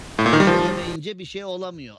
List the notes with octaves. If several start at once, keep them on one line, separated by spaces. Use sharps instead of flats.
A2
A#2
D#3
G3
F3